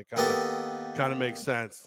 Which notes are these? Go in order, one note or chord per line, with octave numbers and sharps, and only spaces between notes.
D#3 A#3 B3 G4 A4